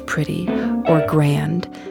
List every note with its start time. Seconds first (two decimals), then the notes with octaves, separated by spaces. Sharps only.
0.48 A3 B3 C4 A4 B4
0.63 A#3
0.85 A#4 D5 E5 F#5